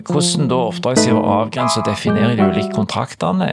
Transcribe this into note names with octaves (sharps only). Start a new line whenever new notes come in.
F3
G#2 A3 D#4 B4 B5
E5 G#5 B5 C6 D6 D#6
A#2 G#3 D6 G6
G3 F#4 E5